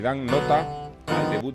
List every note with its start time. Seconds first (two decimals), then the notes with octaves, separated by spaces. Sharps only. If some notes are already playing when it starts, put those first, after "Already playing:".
0.28 B2 D3 F#3 B3
1.08 D3 D#3 F3 B3 D#4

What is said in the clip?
dan nota al debut